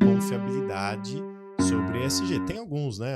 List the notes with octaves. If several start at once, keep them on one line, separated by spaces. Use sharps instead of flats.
G3
F#2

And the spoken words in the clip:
confiabilidade sobre ESG. Tem alguns, né?